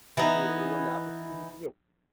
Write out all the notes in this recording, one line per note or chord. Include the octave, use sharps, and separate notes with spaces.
E3 B3 D#4